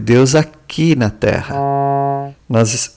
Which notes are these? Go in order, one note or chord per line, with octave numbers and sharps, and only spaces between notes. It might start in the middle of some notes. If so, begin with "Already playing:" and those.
C#3